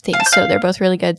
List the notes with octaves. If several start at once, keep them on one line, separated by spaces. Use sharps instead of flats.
F5
A5
G6
F5